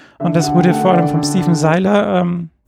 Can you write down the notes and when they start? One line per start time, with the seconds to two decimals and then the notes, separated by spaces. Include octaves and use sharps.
0.20 D3 E5
0.38 F#5
0.43 D3
0.56 G5
0.68 A3
0.73 F#5
0.91 D3 D5
1.14 D3
1.38 D3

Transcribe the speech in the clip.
Und das wurde vor allem vom Stephen Seiler, ähm,